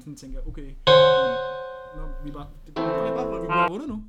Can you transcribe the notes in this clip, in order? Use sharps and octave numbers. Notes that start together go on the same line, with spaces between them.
C5 C#5 F#5 G#5
E3 A3 C4
F3